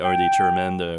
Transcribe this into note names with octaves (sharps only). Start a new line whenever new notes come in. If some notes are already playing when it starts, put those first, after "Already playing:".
G5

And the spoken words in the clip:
un des chairmen de